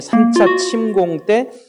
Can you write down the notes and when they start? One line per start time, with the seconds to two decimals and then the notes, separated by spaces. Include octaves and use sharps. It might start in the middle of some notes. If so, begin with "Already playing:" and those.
0.13 A#3
0.36 F4
0.47 F#4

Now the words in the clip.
3차 침공 때